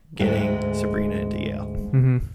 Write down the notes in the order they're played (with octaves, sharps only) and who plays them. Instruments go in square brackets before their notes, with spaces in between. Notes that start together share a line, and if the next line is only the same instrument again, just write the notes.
[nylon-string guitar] D2 G#2 G#3 A3 G5